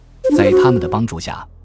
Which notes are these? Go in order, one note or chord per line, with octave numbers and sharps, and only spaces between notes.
C5
D4
F4
C5
F#4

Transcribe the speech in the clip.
在他们的帮助下。